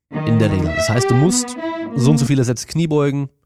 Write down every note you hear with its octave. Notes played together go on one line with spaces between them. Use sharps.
D#3
E5
G4
B3
E4
A#3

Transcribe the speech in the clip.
In der Regel. Das heißt, du musst so und so viele Sätze Kniebeugen,